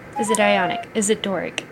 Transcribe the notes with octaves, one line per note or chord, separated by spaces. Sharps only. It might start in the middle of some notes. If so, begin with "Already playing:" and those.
G#5
B5
F5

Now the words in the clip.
Is it Ionic? Is it Doric?